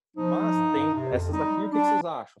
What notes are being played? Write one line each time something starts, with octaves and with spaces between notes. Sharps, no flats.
F3 D#4
F3
G2
G2
C3
F2
G3 D#4
G3
G3 D4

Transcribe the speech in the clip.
Mas tem essas daqui, o que, que vocês acham?